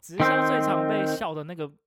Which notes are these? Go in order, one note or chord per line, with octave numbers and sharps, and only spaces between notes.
D#3 C4 C5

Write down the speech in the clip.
直销最常被笑的那个